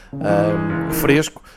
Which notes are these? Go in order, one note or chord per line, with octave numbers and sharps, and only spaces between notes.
C#3
D#3
E2 E3
G#3
F#1
D#3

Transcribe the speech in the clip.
um, ehm, fresco,